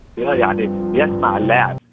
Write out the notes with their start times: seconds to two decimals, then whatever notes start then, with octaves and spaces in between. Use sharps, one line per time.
0.17 F3
0.33 G2
0.48 G2
0.64 C4
0.79 F3
0.95 G2
1.09 G2
1.24 C4
1.41 C3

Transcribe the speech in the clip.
يعني يسمع اللاعب